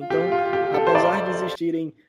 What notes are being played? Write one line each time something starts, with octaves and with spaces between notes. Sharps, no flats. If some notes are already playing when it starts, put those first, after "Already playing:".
Already playing: F4
G4
F4
G4
A4
C5
D5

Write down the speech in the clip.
Então, apesar de existirem